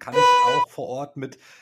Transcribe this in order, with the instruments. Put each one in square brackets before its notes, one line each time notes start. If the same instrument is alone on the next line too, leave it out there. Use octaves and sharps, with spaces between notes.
[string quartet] B4